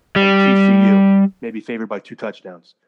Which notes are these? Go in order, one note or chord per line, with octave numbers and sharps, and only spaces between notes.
G3